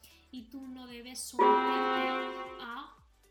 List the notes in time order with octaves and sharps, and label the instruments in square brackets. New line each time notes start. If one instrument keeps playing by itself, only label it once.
[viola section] C4 F#4 [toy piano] F4 G#4